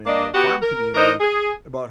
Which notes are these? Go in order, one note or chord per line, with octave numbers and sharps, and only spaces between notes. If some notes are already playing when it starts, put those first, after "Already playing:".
A#3 D4 D#5
B3 F#4 G4
A#4
E3 D4 D#4 A#4 C5 D#5
G#4